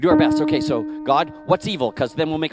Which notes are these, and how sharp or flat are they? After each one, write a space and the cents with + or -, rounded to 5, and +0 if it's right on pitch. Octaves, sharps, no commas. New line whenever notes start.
D#4 -35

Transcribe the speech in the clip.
do our best. Okay, so God, what's evil? Because then we'll make